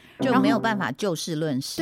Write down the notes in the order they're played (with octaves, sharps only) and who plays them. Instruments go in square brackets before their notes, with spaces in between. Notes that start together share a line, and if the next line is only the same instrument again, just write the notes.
[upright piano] C3 G3 B3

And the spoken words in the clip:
就没有办法就事论事。